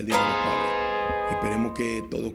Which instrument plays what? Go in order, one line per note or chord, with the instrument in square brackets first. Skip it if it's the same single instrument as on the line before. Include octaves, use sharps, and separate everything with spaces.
[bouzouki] B3 F5 A#5 [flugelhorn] G#4 [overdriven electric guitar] C5 D#5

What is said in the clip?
el Día de los Padres. Esperemos que todo